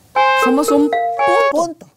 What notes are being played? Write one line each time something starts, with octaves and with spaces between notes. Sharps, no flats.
C5 G#5
A#4
A#4
F5
C#5 G#5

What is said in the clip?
Somos un punto.